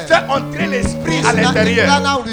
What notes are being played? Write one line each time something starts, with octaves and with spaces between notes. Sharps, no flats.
D#2 C#5
D3 D5
G3 C#5
D#2
D#3 B4
A4
F#2
A#4
F#2 A#4
F#2 C5
A#4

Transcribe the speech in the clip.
faire entrer l'esprit à l'intérieur.